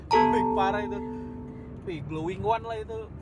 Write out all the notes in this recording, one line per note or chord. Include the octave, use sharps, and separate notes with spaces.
B3 G4 A4 A5 A#5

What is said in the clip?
glowing parah itu. Wih glowing one lah itu.